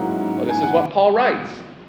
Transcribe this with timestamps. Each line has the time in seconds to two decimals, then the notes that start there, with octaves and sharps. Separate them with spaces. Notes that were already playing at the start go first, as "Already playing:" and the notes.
Already playing: G#2 F#3 A#3 C#4 E4 F#5
0.49 G#5
0.63 F#5